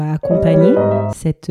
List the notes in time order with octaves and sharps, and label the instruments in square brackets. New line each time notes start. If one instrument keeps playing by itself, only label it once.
[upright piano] C#5
G3 D#5
C#5
G3
B4
G#2 D#5
E5